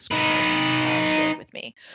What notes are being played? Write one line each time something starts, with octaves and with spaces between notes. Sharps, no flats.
D#4 B4